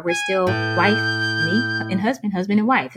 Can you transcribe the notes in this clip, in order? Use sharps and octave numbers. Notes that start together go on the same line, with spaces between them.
G#5
A2 G6